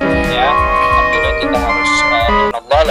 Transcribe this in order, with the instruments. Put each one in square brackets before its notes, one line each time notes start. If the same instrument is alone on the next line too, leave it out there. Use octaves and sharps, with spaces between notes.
[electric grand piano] E3 G3 C#4 [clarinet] D#5
[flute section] C6 C#6
[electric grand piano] A#4 D7
[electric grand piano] C#4 [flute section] D4
[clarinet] C6
[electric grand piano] G#3 [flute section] C#5 D#6 [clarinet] B5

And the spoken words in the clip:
Hmm. ya. Artinya kita harus uh, innallaha